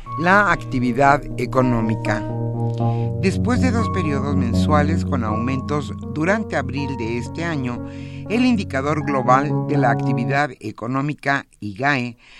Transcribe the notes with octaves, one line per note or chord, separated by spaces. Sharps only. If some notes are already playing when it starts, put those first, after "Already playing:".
A#2 C#6
D#4
A#2
A#3
D#4
A#2
D#4 A#5
A#2
D#4
A#2
A#2
A#2
F#2
F#2
F#2
D#3 C#6
G#3
F#2
F#2
F#2
F#2
D#3 C#6
G#3
F#2
A#3
A#3
F#2
A#3 A#5
C#3
C#4
A#3
C#4
C#3
C#4
F#2
C#3
G#3 G#5
C#3
C#3
C#3 F#5
C#3